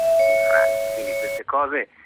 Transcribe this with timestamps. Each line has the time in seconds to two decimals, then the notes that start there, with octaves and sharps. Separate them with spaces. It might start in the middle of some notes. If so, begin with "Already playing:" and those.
Already playing: E5
0.19 C#5
1.07 C#5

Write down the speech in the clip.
in Francia. Quindi queste cose,